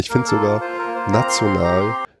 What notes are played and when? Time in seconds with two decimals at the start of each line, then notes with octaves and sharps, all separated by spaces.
0.10 A#3 A#4
0.27 A4
0.36 F4
0.61 F4 C5
0.79 A#4
0.87 A#3
0.95 C5
1.12 C4 A#5
1.29 C6
1.38 G4
1.47 C6
1.64 G4 A#5
1.80 C6
1.88 C4